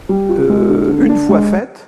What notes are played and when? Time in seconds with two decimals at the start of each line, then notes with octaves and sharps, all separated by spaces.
0.09 G3
0.29 F4
0.49 G#3
0.69 D3
0.89 D3
1.09 D4
1.29 G#3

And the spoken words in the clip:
euh, une fois faite,